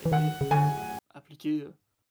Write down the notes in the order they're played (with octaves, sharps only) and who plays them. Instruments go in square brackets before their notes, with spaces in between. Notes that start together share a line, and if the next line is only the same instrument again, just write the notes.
[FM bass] E3
[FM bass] D#3 [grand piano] F#5
[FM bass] C#3
[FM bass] D3 [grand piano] G#5